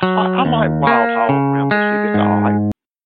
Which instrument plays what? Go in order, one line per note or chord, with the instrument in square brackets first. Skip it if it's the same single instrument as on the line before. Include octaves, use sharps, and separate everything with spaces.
[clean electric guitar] F#3
D#2
A#3
C#3
G#3
G#2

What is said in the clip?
I, I like wild hog around Mississippi. It's all right.